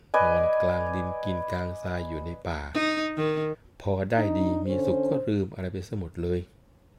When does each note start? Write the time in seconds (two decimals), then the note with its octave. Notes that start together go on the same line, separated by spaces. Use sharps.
0.14 B4 D5 D#5 G#5
2.74 D#4
3.17 D#3
4.15 D4 D#4
4.66 D3 C#4 C5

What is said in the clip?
นอนกลางดินกินกลางทรายอยู่ในป่าพอได้ดีมีสุขก็ลืมอะไรไปสมดเลย